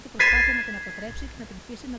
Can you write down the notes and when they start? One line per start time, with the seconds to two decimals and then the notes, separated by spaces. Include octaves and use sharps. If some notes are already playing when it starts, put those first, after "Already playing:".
0.19 G#6 A6 B6 C7 D#7 E7